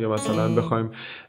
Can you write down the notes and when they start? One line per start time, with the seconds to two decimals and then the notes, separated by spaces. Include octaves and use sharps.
0.17 C#4
0.25 A3
0.33 E3